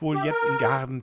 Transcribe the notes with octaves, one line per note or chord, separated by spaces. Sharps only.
G4
E5
A#4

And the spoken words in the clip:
wohl jetzt in Garden